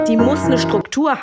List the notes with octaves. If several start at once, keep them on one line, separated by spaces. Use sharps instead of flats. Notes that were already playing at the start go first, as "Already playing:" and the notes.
Already playing: D#4
F#2
E3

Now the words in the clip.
die muss eine Struktur